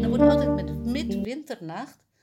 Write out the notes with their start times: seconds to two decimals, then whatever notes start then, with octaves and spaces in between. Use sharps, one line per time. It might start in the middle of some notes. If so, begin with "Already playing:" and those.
Already playing: D2 D3 G3 A#3
0.19 D4
1.09 G3